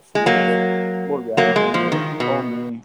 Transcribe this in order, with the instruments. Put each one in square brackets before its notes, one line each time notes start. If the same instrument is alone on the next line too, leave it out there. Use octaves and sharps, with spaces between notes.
[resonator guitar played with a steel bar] G#3
F#3 A#3
F#3 A#3
G#3
F3
D#3
B2